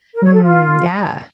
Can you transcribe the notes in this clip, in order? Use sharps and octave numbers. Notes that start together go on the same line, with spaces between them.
A#4
C#5
A4
F4